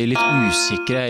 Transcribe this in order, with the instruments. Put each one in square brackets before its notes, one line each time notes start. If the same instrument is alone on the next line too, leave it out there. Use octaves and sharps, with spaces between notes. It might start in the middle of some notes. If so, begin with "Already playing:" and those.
[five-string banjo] A#3 [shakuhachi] F4 [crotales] F6 D#7